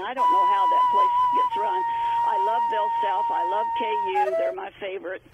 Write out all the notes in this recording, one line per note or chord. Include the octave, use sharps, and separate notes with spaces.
B5
A#5
G#5
D#5
E5